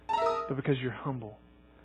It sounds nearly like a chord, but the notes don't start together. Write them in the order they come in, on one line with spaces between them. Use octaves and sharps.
A5 A#5 E5 A#4 D#6